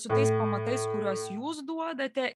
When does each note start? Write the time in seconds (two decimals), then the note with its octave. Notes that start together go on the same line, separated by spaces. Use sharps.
0.10 A2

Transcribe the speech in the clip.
su tais pamatais, kuriuos jūs duodate.